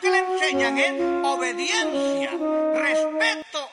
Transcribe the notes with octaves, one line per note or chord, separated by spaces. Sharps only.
F#4
C#4
F4
F4
D#4
C#4
F4
D#4